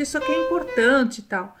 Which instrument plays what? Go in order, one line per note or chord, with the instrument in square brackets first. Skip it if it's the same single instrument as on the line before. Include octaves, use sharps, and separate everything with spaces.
[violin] C5
B4